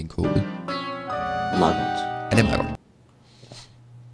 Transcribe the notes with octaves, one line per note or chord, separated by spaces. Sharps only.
D#3 F3 G3 C4 D4
C#4 C#5 E6 B6
B1 F2 G#3 D5 F#5 D#6
D#4 G4
D2 A#2 C#3 A3 C4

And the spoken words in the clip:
encodet. det er meget godt. Ja, det er meget godt.